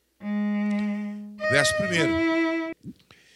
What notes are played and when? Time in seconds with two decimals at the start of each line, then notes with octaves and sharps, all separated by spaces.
0.22 G#3
1.39 D#5
1.96 E4